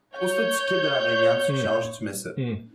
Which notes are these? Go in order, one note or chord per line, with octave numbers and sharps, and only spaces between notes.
C#5 G6